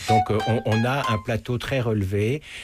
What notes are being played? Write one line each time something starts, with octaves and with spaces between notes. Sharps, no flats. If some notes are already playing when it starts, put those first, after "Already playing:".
F#5
G5
G#5
C6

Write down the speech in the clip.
Donc euh, on, on a un plateau très relevé,